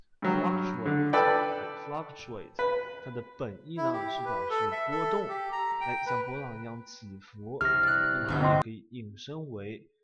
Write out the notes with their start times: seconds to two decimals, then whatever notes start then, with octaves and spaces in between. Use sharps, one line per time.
0.22 G2 F#3
0.86 D3
1.13 A4 B4 D5 G5
2.59 B4
3.77 E4
3.94 G4
4.25 B4
4.50 A4
4.72 E5
4.91 A4
5.29 G4
5.52 A#5
5.81 G5
6.06 B4
7.61 C2 F6 A#6
7.83 D5 F#6
8.28 G1 C2 G6
8.41 C4 D#5 C6